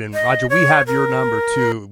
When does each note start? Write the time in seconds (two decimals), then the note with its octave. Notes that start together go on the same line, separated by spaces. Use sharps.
0.13 D#5
0.50 C#5
0.87 A#4